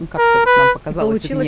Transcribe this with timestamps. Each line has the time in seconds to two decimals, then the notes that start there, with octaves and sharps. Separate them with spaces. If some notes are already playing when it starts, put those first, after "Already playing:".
0.18 A#4
0.46 B4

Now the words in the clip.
как-то вот нам показалось получилось